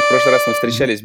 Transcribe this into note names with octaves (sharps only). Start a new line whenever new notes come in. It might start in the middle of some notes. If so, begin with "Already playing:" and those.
Already playing: D5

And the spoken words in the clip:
В прошлый раз мы встречались mm-hmm.